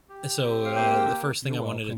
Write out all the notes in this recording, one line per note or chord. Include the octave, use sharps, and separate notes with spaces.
G4
C4
F5
A#3 G4 G5
A#3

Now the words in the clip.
So uh, the first thing You're I wanted welcome.